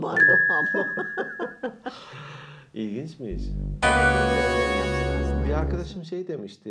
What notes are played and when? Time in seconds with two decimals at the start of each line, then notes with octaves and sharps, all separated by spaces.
0.17 G#6 A6
3.31 G1
3.83 C#2 A#3 B3 F#4 G4 B4 C#5 D#5